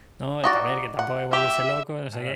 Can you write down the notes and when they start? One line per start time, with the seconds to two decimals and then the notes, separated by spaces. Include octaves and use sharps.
0.44 D#4 F#4 D5
0.99 F#5
1.33 G4 E5